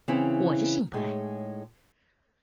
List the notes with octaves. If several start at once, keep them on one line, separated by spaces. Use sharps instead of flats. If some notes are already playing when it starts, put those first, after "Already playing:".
C#3 E3 C4 E4
A2 G#3 D#4 G#4 C#5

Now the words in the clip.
我就姓白。”